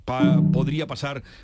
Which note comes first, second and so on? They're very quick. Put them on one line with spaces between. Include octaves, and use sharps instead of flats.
D4 F#3 D3 D#3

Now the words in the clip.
podría pasar